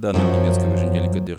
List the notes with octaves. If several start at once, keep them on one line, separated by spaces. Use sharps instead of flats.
F#2 A#2 D#3 F3 F#3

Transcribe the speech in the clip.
данным немецкого еженедельника Der